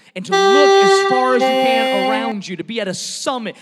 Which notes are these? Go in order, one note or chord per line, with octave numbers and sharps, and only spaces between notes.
G4
C4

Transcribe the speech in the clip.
And to look as far as you can around you, to be at a summit.